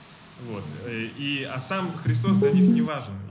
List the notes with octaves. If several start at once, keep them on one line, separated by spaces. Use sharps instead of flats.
A#2
G3
G#4
F#3
A#3